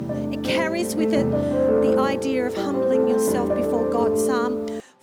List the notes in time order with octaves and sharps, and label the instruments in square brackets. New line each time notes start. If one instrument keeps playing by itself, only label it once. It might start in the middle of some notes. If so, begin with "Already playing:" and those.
Already playing: [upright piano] E2 C3 E3 G3 A3 A4
D4 D5
A2 E3 G3 C4 C5
A3 A4
A3 A4
E2 C3 E3 G3
D4 D5
C4 C5
A3 A4
A2 E3 G3 C4 C5
A3 A4
E4
A2 G3 G4
C4 C5
A3 A4
C4 C5
E2 E3 G3 D4 D5
D4 D5
A4
C4 C5
G2 G3 A3 A4